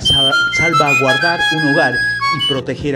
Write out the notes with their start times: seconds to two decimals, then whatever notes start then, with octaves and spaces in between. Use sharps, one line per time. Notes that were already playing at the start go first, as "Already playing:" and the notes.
0.05 G7
0.32 F6
0.53 C7
0.73 E6
0.87 D#7
1.08 G#5
1.21 G6
1.38 G#5
1.58 G#6
1.92 G#6
2.21 C#6
2.40 F#7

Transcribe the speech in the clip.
salvaguardar un hogar y proteger